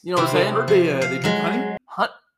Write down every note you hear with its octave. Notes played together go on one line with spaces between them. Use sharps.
C3 C4 E4 F4
F3
F5
F#3 G#3